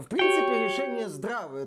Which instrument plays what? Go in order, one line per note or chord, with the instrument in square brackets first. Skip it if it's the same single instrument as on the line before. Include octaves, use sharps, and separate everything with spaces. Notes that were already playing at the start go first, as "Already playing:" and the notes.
[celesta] F#4 G4 [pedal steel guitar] C#5 G5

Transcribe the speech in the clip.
В принципе, решение здравое.